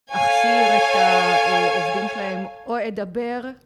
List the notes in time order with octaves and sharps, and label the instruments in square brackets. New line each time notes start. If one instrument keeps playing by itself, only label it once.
[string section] A4 C#5 F5 G#5